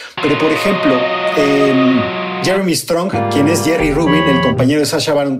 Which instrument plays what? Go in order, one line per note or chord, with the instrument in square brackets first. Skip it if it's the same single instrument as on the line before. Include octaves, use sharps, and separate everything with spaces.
[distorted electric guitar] F#3 F4 [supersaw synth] D#5
[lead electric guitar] G#2 F4 [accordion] G3 A#3
[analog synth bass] F#1 [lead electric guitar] D#2 G4
[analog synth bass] F3 [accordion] C#5 B5
[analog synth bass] B2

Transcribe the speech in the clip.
Pero, por ejemplo, em, Jeremy Strong, quien es Jerry Rubin, el compañero de Sasha Baron